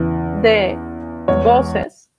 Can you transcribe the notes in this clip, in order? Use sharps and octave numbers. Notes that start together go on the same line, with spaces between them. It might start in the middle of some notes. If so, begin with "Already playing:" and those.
Already playing: E2 C#3 E3
E2 E3 G#3 C#5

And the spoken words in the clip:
de voces